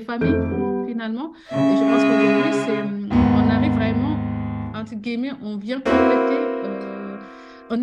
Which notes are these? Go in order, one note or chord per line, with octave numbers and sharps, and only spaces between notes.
F2 D#3 A3 G6 D7
G3 B3
C#3 E5
G#3
D#2 G#2 B3
A#3 C4 E4 F#4 A#4 B4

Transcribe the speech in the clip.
familles, finalement. Et je pense qu'aujourd'hui, c'est, on arrive vraiment, entre guillemets, on vient compléter un